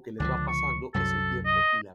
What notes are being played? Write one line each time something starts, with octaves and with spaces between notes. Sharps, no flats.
C#2 D3 F3 D4
C#6
C2 F#2 F#3 A4
D#5